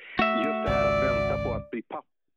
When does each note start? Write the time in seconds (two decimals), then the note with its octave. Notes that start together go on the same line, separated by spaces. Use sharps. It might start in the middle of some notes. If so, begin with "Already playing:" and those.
0.19 A3 F#4 E5
0.67 G#1 C#2 D5